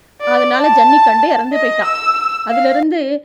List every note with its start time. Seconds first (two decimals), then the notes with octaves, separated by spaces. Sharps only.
0.21 D5
0.61 A5
1.52 D#5
1.85 E6
2.49 F5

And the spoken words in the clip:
அதனால் ஜன்னி கண்டு இறந்து போயிட்டான் அதிலிருந்து